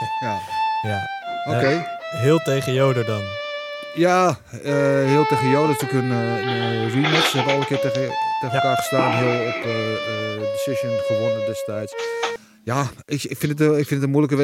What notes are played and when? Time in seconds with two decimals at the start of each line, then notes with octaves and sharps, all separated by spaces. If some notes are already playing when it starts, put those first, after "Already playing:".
Already playing: A5
0.49 A5
0.87 G5
1.25 F5
2.01 E5
2.77 D5
4.68 A#4
5.06 A4
5.83 G4
7.36 A4
7.73 C#5
8.11 A5
8.49 F5
8.88 E5
9.65 D5
10.41 C#5
11.94 A#4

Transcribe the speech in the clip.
ja, Ja. oké. Heel tegen Joder dan. Ja, eh, heel tegen Joden is natuurlijk een, eh, een eh, rematch. Ze hebben al een keer tegen, tegen elkaar gestaan. Heel op decision gewonnen destijds. Ja, ik, ik, vind het, ik vind het een moeilijke.